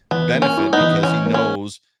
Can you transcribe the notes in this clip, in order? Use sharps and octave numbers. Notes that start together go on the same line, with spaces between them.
E3 B3
A#3
C#4
E4
B3 D#4
E3
E3 C#4
A#3
C#4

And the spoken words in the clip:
benefit because he knows